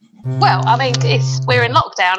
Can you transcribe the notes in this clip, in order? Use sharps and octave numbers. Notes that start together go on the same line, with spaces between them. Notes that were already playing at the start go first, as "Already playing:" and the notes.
C3
C3
A#2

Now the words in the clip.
Well, I mean, it's we're in lockdown.